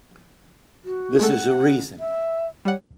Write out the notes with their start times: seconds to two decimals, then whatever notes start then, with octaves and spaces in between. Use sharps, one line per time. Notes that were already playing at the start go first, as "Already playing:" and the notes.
0.84 F#4
1.19 G#3 A3 A4 F#5
1.99 E5
2.65 G3 C#5 F#5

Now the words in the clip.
this is the reason